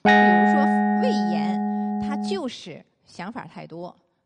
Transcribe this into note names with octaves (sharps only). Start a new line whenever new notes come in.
G#3 F#5 G#5 A#6